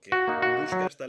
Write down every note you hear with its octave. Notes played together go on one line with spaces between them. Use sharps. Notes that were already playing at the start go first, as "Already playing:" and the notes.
F#4
A#3 D#4
F#4
F#3